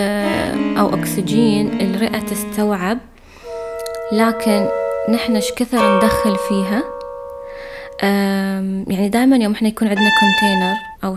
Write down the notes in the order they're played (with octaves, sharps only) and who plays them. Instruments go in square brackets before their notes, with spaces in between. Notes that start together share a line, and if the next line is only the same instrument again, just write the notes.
[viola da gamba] D#4 E4
G#3 C#4 D4
E3 A#3
D3
A3 A#3
G#3
[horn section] A#4 E5
[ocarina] C#5
B4
[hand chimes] B4 C#5 A#5 C#6 D6
[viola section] A5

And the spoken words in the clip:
أو أكسجين الرئة تستوعب؟ لكن نحن إيش كثر ندخل فيها؟ يعني دائما يوم إحنا يكون عندنا container أو